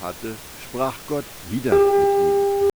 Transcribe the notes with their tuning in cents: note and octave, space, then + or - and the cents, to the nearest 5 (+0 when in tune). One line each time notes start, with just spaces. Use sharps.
G4 +30